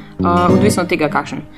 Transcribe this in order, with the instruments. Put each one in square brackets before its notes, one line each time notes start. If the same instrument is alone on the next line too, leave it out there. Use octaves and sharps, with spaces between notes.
[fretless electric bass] F#2
G2 B2 F#3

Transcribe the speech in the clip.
uh, odvisno od tega, kakšen